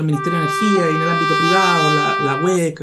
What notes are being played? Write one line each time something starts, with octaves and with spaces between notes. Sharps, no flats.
G4
G4